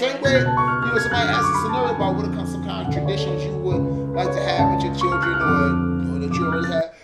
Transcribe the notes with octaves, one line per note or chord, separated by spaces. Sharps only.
C#2 B2 G#6
F#6
A5
C#6
F6
F6
G#6
F#2 D3 F#6
F6
D6
C#6
B5
A5
G#5
F2 D3
D2 C#3 F#5
D5
C#5
A4
C#5
C#2 C#3 B4
B4
C#5
D5
F#5
C#2 C#3 A5
C#6
F6
F#6
F6
D6
F2 D3 F6
F2 C#3 D6
F6
F#6
A6